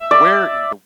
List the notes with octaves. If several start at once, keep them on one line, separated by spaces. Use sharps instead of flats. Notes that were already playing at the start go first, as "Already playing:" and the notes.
Already playing: E5
D5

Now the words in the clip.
where in the